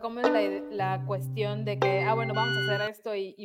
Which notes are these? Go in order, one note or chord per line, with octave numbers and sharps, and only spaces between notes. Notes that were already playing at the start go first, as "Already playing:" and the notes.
D4 B4 D#5
C3
G4 C5 C7
F#6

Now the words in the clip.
¿cómo es la, la cuestión de que, ah, bueno, vamos a hacer esto y, y,